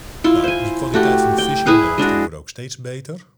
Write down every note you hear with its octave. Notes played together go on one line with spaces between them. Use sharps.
E4 F4
C5 G#5
A3 F#4 G4
G5
E4 G#4 B4 F5
G#3 D4 F#4